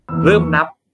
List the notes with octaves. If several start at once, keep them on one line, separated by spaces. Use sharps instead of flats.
E2 E3 A#3 E6
C#6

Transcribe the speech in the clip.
เริ่มนับ